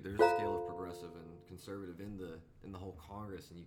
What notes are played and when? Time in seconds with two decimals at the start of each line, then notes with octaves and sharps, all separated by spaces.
0.19 F4 A4 C5 F5 A#5